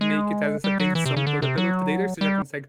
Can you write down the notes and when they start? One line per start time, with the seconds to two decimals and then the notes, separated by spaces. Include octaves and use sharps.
0.01 G#3
0.64 G3
0.80 F#3
0.95 E3
1.06 C3
1.16 C#3
1.27 D3
1.42 C3
1.57 F#3
2.21 G3